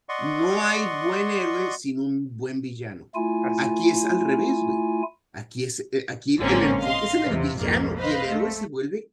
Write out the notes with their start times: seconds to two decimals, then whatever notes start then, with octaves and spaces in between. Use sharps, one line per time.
0.09 D5 D#5 F#5 C6 C#6
3.15 A3 E4 F4 G#5
6.39 A1 G#2 D3 A#3 C4 C#4
6.80 D#5 F5 C6
7.25 E2 C3 E3
7.58 B1 F2 G#2 A#3
7.97 B4 C5 D#5 F5
8.31 A3